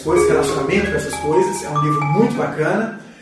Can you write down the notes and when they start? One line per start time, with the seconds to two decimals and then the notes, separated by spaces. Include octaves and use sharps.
0.16 G#4
0.30 C#4
0.49 G4
0.84 D5
1.13 G#5
1.33 A#5
1.56 G#5
1.76 D6
2.02 G#5
2.35 C#4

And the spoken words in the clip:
coisas, relacionamento com essas coisas. É um livro muito bacana.